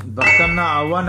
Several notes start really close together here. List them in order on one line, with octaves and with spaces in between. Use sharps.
E7 B6 C#7